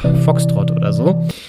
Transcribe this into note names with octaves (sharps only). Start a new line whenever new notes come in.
C3 E3 D5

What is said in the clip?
Foxtrot oder so.